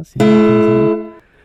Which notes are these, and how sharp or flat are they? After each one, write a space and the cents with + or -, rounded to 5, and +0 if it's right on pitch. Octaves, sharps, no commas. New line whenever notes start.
A3 -40 E4 +30